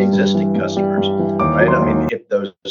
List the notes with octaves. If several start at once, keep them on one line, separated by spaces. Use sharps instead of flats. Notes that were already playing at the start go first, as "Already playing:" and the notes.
Already playing: G2 G3
G2
E3
G2
G3
G2
E3
D#2 D6
F#3
C6
D#2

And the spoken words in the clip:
existing customers, right? I mean, if those